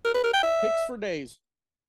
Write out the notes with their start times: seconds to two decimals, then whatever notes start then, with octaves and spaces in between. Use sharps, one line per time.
0.04 A#4
0.14 B4
0.24 A#4
0.33 G5
0.43 E5